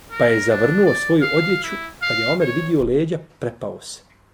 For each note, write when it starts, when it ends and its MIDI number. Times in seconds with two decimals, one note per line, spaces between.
0.11 0.47 70
0.50 0.84 62
0.86 1.12 74
1.21 1.60 77
1.64 1.88 64
2.02 2.33 77
2.41 2.69 73